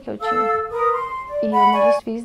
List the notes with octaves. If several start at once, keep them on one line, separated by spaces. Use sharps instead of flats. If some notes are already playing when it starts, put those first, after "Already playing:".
A4 F5 E6
A#4 B4 D#6
C6
D5
F#5 B5
D5 G#5 C#6